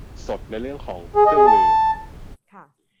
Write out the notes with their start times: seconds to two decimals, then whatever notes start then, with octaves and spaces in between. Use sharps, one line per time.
1.16 G#4
1.26 D#5
1.36 G#4
1.47 A5